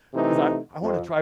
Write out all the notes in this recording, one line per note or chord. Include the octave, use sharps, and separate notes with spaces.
C3 E3 A3 D#4
F2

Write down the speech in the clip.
because I, I want to try